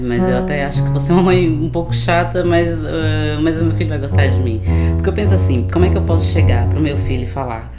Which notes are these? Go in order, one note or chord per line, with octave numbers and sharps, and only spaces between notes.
F#3
C#3
B2
A#2
G#2
G#2
G#2
F#2
E2
F#2
E2
F#2
F#2
F#2
F#2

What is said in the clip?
Mas eu até acho que você é uma mãe um pouco chata, mas, ah, mas o meu filho vai gostar de mim. Porque eu penso assim, como é que eu posso chegar pro meu filho e falar,